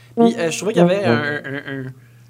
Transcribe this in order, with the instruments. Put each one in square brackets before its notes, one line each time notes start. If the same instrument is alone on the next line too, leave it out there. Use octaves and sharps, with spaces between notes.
[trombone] A#3
F3
A#2